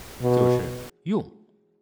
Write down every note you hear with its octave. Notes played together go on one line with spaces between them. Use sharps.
B2